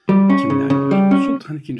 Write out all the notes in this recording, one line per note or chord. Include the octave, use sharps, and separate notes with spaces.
G3
C#4
C#3
C#3
G3
C#4